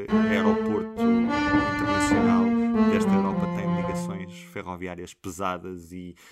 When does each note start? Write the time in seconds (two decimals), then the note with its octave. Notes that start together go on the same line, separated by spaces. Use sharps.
0.09 A3
0.97 A#3
1.27 D4
1.56 D4
1.86 D4
2.15 A#3
2.75 A3
3.04 G3
3.34 F3
3.63 F3